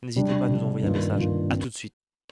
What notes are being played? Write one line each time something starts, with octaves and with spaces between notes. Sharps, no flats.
C3 G3 D4
C3 G3 D4
G2 D#3 A#3 D4 F4
G2 D#3 A#3 D4 F4
C4